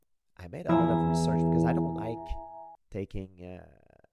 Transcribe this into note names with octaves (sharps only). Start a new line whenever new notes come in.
E2 F3 E4 E5 G#5 A#5